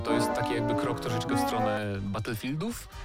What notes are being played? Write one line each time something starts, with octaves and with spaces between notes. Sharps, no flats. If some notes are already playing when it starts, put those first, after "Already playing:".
Already playing: A#2
G#3 D4
B3
C3
C#3
E3
B3
B3 C#4
B3
C4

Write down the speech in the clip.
To jest taki jakby krok troszeczkę w stronę Battlefieldów,